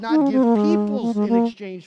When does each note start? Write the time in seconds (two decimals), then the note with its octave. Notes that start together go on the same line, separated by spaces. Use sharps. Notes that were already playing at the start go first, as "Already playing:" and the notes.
0.10 D#4
0.21 C#4
0.32 C4
0.43 A#3
0.55 G#3
1.01 A#3
1.14 G#3
1.29 A#3